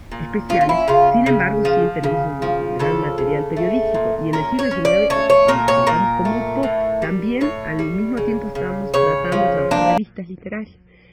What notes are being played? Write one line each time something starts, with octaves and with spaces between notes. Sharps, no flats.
A#2
C#4 F4
F4
E4
C#3 F4
C#3
F3
C#3
F3
C#3 A4
C#3
A3
A#2
C#4 A#4
C#5
C#4
D5
A3 C#5
C#5
A#2 A#4
C#5
A#2 A#4
A3
A2
G3
A2 C#5
G3
C#3
C#3
C#3 C#5
F3
A#3 D4